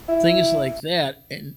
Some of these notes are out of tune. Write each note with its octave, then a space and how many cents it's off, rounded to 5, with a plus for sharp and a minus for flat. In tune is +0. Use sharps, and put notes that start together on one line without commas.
E4 +10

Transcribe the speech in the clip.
things like that, and